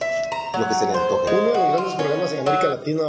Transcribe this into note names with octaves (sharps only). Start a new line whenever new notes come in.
E5
A#5
F#3
C5
G#3
F#4
F4
C#4
F#3